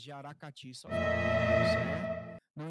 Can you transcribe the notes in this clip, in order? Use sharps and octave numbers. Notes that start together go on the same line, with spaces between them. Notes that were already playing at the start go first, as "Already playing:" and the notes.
F2 A#2 A3 D#5 E5